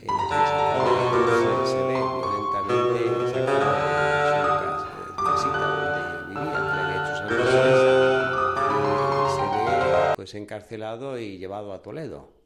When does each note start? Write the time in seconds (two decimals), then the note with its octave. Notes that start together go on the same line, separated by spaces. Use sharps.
0.09 B5
0.19 A#5
0.31 D3 A5
0.58 A#5
0.74 C3
0.80 C6
0.85 B2 B5
0.99 B2 C#6
1.13 A#2 D6
1.27 A#2 C#6
1.41 C3
1.95 C6
2.23 C#6
2.69 B2
2.88 A#2
3.05 B2
3.20 B2
3.33 C3
3.47 C#3
3.61 D3 D#6
3.80 E6
3.98 F6
4.44 D#6
5.18 D6
5.26 D3 D#6
5.39 D#6
5.54 F#6
6.36 D3 E6
6.54 F6
6.74 F#6
7.28 A#2 G6
7.37 B2 F#6
7.46 C3 F6
7.60 E6
7.73 D#6
7.88 F#6
8.01 F6
8.20 E6
8.33 D6
8.38 D#6
8.56 C#3 D6
8.70 B5
8.84 C6
8.98 C#6
9.12 C6
9.25 A#5
9.39 G5
9.53 F#5
9.67 D3 F5
9.81 C5
9.93 D#5